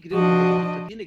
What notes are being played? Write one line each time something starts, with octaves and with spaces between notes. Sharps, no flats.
F3 D4 F#4 D#5